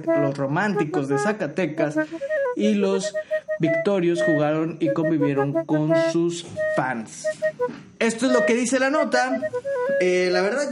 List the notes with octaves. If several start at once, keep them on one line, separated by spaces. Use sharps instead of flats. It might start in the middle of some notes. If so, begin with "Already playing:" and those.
E4
G#4
F#4
G#4
E4
D#4
E4
C#5
D#5
C#5
B4
C#5
A#4
A#4
D#5
D#5
D#5
D#5
E5
D#5
C#5
D#5
B4
G#4
E4
D#4
E4
D#5
D#5
D#5
B4
D#5
E5
D#5
E5
D#5
B4
C#5
B4
C#5
D#5